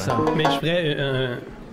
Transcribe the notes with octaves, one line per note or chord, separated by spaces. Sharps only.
C4
D#3
B3
C#3 C#4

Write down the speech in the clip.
ça. Mais je ferais euh,